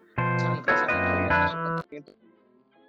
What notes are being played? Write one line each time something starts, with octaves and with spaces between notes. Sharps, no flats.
B2 F3 C5
B3 D#4 F4 F#4 A4 C#5
F#2 A#3 C4 F4 B4 D#5
F2 D3 D4 E4 B4
E3